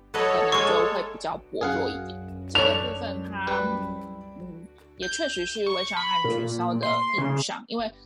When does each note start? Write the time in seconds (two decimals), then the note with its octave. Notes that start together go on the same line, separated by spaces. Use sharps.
0.14 F#3 A4 B4 C#5 D#5
0.52 G#3 A#3 C#6
1.61 F#2 G#4 F5 F#5
2.55 D4 A4 C#5 F7
3.47 G3 B4
5.02 G6
5.66 C#6
5.97 B5
6.24 A#2
6.83 C6
7.18 C#3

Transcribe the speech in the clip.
可能就会比较薄弱一点。这个部分它，嗯，也确实是微商和直销的硬伤，因为